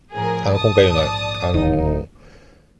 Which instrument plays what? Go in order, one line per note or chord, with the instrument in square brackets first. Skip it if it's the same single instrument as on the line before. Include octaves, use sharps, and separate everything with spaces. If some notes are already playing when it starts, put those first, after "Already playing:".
[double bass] A2 F3 [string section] G#4 A#4
[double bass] A#1 G#2 [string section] A5 D#6
[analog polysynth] D5
[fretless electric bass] D1 [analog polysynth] D#4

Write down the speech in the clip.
あの、今回のような、あのー、